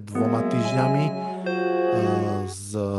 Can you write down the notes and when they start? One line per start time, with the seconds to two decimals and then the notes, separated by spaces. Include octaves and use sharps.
0.15 F#3 G#3 A#3 B3 E5
0.65 C#3 G#5
1.46 F4 F#4 G#4 C5